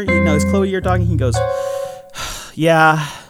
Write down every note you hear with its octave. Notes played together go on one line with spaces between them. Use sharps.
F2 G3 C5 C7
D#2 A2
C5 C#5 F#5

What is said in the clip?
You know, is Chloe your dog?" And he goes, "Yeah,